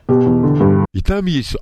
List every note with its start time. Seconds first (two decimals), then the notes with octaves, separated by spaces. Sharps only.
0.09 B2 G4
0.26 E2
0.43 D3
0.60 G2